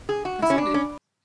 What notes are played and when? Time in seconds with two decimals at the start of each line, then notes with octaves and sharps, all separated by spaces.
0.09 G#4
0.25 F#4
0.42 E4
0.50 C#4
0.58 D4
0.74 C#4